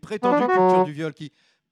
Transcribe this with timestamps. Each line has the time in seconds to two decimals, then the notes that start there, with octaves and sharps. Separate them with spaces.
0.23 B3
0.31 D4
0.40 B3
0.48 F#4
0.56 F#3